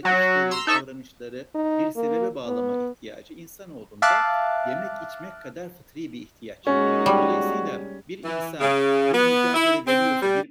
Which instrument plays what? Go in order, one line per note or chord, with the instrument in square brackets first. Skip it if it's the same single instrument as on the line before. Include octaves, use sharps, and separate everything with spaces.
[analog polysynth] F#3 [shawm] F#4
[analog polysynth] A#5 C6 E6
[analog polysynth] D#4 E5 C#6 [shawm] A4
[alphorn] D#4
A#3
B3
[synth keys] E5 F5 A5 D6 F#6
[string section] A#2 G#3 D#4 [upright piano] C#4 [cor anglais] F#4
[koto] G3
[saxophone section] E3
C#3
B3
E4
C4
G3